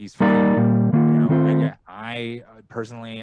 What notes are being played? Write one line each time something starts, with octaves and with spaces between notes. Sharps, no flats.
G3 A#3 D#4 A#4 D5
A#2 G3 A#3
D#3 A#3 F4
D#3 A3 C4 F4 C5